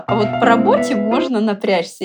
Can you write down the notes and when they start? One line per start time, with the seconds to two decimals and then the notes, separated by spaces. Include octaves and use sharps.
0.09 B2 F5
0.20 E5
0.33 F5
0.42 G#3 C4 E4
0.77 B3 E5
1.11 F4 G#4 C5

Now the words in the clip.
А вот по работе можно напрячься.